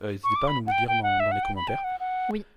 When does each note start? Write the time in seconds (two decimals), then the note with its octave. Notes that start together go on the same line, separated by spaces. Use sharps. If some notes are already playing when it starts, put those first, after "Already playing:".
0.24 C#6
0.36 D6
0.47 B5
0.67 F#5
0.72 G5
0.88 G5
1.03 F#5
1.20 E5
1.31 F#5
1.43 G5
1.56 B5
1.68 G5
1.84 F#5
2.00 F#5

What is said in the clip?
euh, n'hésitez pas à nous le dire dans, dans les commentaires. Oui.